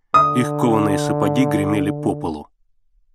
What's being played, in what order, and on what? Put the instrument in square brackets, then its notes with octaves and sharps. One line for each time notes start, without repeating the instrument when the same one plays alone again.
[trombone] D3 [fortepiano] D#6